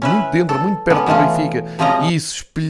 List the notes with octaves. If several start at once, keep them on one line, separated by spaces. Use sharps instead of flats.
C#4 E4 B4
A4
D3 B3 C#4
B2 E3 A3 C#4 F4
C3 F3 G#3 C#4 D#5 A#5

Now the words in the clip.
muito dentro, muito perto do Benfica, e isso